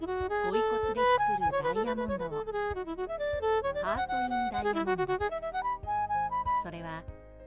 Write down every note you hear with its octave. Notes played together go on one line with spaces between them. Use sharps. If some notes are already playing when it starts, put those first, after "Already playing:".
E4
F#4
G#4
A4
B4
G#5
G#5
C#5
B4
A4
B4
B4
C#5
B4
A4
A4
G#4
F#4
E4
F#4
E5
D5
A4
C#5
D5
E5
F#5
F#5
F#5
F#5
G#4
E4
F#4
F#4
F#4
G#4
E5
E5
F#5
B5
G#5
G#5
B5
B5